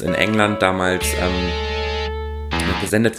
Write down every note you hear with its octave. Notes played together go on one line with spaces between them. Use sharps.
E4 C#5
A4
D2 G#3
E2 G#2 A#3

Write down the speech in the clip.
in England damals ähm, gesendet